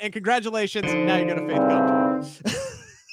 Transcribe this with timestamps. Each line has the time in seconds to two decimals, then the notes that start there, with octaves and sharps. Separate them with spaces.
0.83 D3 F3 D#4
1.48 C2 G2 C#3 C4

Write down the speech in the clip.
And congratulations. Now you're going to faith Gunther.